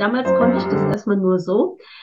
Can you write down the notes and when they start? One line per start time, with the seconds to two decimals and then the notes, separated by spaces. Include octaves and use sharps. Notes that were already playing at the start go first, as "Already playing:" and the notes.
0.25 F#2 C5
0.41 F#2
0.56 G3
0.71 D3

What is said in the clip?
Damals konnte ich das erstmal nur so.